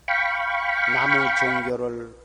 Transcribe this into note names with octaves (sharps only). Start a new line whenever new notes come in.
F5 G5 B5 C#6